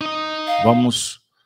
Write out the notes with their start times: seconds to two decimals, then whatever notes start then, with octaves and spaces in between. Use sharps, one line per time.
0.01 D#4 D#5
0.47 F5